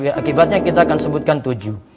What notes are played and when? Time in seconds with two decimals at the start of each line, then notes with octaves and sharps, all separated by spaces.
0.14 D#2 D#3 G#3 B3 D4 E4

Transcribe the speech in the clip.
akibatnya kita akan sebutkan tujuh.